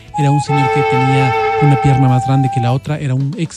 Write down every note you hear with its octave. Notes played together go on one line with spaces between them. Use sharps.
G#5
A4 G5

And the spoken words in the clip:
Era un señor que tenía una pierna más grande que la otra, era un ex